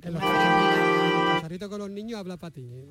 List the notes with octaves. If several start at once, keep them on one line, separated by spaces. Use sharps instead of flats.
D#3 F3 G4 G5 B5